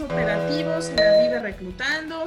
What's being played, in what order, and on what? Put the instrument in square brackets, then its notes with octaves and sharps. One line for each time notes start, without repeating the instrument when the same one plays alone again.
[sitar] E2
[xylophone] D#5